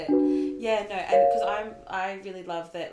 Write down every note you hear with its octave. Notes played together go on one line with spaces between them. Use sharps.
D4 F#4 B4
A#4 C#5 F5